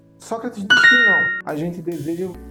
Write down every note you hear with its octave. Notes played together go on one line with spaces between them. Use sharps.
F#6
F6
A#6